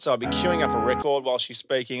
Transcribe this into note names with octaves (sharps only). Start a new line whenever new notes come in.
E2 C#3 G#3 B3 G#4